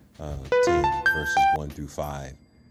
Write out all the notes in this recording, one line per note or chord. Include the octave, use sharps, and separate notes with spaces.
B4
F4
A5
G6
G5